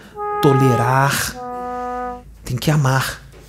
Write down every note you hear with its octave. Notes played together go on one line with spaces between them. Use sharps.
G#4
B3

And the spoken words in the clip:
tolerar, têm que amar,